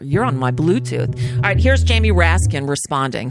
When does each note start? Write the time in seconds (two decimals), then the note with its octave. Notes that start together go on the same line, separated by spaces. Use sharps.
0.13 B2
1.08 B2
1.23 B2
1.38 B2
1.55 E2
2.42 G#2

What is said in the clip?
You're on my Bluetooth. All right. Here's Jamie Raskin responding.